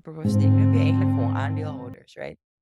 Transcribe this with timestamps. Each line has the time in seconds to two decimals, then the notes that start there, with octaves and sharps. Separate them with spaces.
0.25 G#2 D3 C4